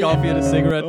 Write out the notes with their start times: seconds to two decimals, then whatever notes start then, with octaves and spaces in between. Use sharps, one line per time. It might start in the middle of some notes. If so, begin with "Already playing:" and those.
0.09 D#2 C#3 F#3 D#5 F#5
0.27 C#5 E5
0.45 C5 D#5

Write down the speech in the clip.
coffee en een cigarette.